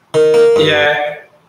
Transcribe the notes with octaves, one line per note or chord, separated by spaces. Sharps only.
D#3
A#3
G2